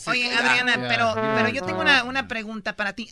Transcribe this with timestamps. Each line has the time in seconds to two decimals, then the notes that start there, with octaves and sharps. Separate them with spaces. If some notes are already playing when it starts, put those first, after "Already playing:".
0.23 B3
1.14 A3
1.59 F#3